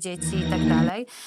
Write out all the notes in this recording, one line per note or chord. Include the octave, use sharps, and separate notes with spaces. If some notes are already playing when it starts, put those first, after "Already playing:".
D#2 D#3 E3 A#3 D#4 A#6